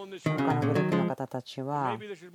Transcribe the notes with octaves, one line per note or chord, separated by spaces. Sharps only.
D#3
C#3
B2
A#2 C#3
D#3 F#3
F3 G#3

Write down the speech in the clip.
他のグループの方たちは、